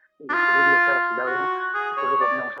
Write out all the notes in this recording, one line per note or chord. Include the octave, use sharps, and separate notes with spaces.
D4
F4
F#4
G#4
C#5
D5